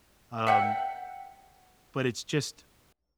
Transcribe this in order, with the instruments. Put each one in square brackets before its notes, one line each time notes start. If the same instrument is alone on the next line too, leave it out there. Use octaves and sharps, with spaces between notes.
[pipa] E5 F#5 G5